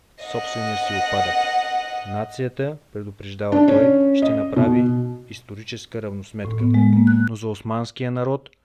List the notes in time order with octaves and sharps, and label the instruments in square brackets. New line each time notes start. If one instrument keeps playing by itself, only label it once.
[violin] D#5 F#5
[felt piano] D4
C#4
D#5
B2
[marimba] A2
B3
G#3
A#3
F#6